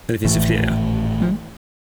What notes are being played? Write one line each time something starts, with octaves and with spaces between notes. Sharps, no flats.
G#1 A2 E3 A3